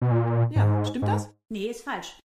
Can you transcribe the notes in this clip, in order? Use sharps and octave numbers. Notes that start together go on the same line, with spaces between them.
B2
A#2
G#2
G#2